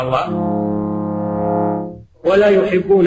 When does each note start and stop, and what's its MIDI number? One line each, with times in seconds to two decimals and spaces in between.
0.24 1.98 44
0.24 1.98 53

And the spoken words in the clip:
الله ولا يحبون